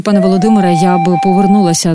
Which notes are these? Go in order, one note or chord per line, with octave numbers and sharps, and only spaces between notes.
D#5
E5
F5
F#5
G5
G5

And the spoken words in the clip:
пане Володимире, я б повернулася